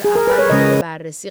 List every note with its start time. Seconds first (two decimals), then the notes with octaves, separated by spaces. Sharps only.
0.04 G#4
0.15 A#4
0.27 B4
0.38 C#5
0.50 C#3 G#3 C#4 D#5